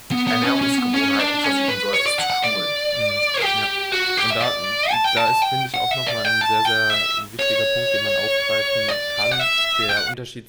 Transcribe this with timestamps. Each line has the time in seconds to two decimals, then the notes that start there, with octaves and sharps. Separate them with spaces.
0.11 B3
0.27 B3
0.44 C#4
0.61 C#4
0.78 B3
0.94 C#4
1.19 D4
1.44 C#4
1.68 B4
1.93 C#5
2.06 D5
2.18 F#5
2.30 F#5
2.43 D5
3.42 G4
3.92 F#4
4.17 G4
4.31 E5
4.41 D5
4.91 A5
5.04 G5
5.17 A5
5.28 A5
5.42 G5
5.74 F#5
5.91 E5
6.07 D5
6.25 G5
6.41 A5
6.65 G5
6.90 E5
7.39 C#5
8.89 D5
9.31 F#5
9.39 E5
9.89 G5
9.97 F#5